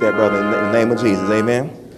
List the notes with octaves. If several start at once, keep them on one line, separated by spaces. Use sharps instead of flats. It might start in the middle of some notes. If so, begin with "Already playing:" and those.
Already playing: F4
G#3
G#2
G#3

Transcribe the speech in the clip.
that brother in the name of Jesus. Amen.